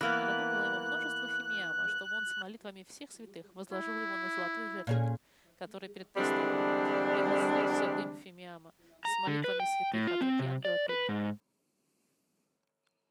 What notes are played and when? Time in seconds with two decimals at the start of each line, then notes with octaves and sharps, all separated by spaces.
0.01 E3 A#3 B3 F#6
3.73 E4
4.87 A#2 C#4 G#4
6.17 D3 E3 G3 G#3 C4 D4
9.05 A#5
9.27 D3
9.44 B4
9.60 G5
9.94 A2
10.07 F4
10.21 C4
10.39 C3
10.65 D5
10.89 B4
11.09 G#2